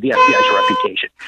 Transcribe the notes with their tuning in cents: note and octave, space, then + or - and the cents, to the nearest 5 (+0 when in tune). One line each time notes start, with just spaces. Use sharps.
C5 -45